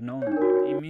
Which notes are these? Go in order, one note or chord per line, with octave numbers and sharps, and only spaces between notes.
D4 D#4 F#4 A#4 C#5